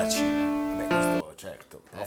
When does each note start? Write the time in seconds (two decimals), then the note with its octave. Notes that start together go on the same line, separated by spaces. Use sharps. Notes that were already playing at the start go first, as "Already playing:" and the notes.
Already playing: A3
0.15 D4
0.90 F3 D4